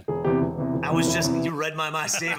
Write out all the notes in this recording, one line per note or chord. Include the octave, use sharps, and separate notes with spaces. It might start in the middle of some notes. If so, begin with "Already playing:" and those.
E1 G#4
E2 C3 E3 G4
E1
E2 C3 E3
E1
E2 C3 E3
E1 E4
E2 C3 E3